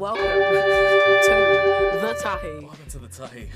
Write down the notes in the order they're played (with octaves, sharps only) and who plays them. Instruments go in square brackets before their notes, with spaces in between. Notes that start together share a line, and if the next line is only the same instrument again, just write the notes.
[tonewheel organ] G4 [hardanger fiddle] D5